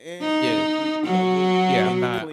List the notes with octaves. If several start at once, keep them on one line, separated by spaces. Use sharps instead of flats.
D#4
F#3 F#4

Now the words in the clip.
end. Yeah. and if we, you know, we'll yeah, I'm not.